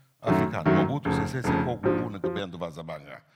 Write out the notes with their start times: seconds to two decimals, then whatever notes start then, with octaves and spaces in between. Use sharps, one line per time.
0.27 F#2 D#3 F#3 A3
0.66 F#2 D#3 F#3 A3
1.05 F1 F2 C#3
1.44 F1 F2 C#3
1.83 A#1 G#2 F3
2.24 F3